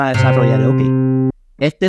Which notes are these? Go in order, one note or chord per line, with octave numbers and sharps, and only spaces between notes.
C3